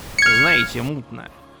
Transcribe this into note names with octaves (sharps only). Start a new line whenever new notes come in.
F6 G#6 C#7